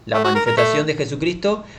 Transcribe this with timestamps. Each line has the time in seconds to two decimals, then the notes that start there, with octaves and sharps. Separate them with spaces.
0.14 A3
0.25 F#4
0.35 A#4
0.46 A#4
0.57 A3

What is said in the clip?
la manifestación de Jesucristo,